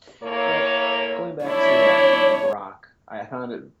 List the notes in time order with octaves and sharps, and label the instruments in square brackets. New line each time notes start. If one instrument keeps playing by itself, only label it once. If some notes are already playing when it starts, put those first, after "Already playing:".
[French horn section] A2 A#3 C#5
[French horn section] D4 E4 D5 [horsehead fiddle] C#5